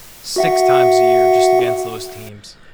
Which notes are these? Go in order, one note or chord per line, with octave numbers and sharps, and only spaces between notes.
F#4 E5 F#5